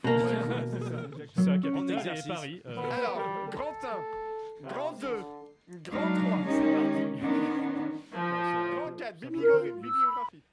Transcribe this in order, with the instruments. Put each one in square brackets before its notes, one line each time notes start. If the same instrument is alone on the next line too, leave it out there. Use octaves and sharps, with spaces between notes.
[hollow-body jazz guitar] B2 A#3
F#3
C#4
F5
[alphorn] B3
G3
A4
C3
D3
[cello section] F#3 G#3 D4 D#4 F5
D#3 G#3 C#4 D#4 G4
D#3 B3 C#4 D4
[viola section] F3
[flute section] E4
A#4
F4
E6
B5